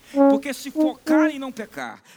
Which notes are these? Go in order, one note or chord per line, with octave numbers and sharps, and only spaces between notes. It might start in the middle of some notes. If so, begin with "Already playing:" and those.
C#4
D#4
D#4